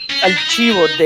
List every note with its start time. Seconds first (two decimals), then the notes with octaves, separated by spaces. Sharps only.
0.10 C#4
0.22 D4
0.36 D#4
0.49 E4
0.70 D#4